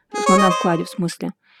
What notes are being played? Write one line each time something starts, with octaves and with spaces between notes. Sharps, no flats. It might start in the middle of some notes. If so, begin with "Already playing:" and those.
G#4
C#5
D#5
C5